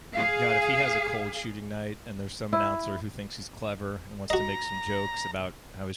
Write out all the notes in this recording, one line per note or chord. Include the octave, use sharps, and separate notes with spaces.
G#4 F5
E4
F#4 D#5 A#5